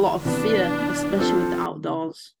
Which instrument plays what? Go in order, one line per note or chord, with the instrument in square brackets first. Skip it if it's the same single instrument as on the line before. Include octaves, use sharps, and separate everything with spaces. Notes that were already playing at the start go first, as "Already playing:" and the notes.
Already playing: [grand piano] E3
[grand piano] C3 E3 B3 [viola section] D4
[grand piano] F3 C4 F4 A4 C5